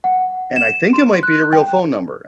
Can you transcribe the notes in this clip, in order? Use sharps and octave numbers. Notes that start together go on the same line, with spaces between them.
F#5
E7
C6
F#6
G5